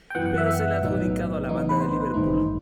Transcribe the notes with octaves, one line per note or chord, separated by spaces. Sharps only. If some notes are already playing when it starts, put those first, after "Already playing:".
G5
F#2 E3 B3 F#5
F#5
E5
B1 A2 F#3 B3 D#4
A2 E3 B3 D#4
B4
C5
A1 G2 D#3 A3 D#4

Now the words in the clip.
Pero se le ha adjudicado a la banda de Liverpool